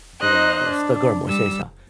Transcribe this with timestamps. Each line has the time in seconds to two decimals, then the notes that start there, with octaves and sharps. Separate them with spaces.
0.21 D#4 C5 D#5 F#6
0.65 D4
1.24 G3 E6